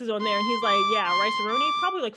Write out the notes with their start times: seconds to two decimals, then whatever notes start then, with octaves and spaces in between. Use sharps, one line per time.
0.22 C6
0.64 D6
1.07 C6
1.51 D6